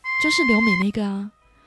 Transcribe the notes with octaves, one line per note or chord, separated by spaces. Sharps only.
C6